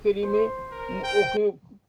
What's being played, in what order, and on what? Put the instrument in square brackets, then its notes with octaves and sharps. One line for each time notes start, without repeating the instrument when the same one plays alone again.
[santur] C5
[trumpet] A#4
G5